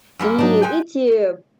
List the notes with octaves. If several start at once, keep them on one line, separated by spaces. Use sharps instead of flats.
F#2 G3 A#3
G#2 F#3 D4 D#4
G#3 G5 G#5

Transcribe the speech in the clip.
И эти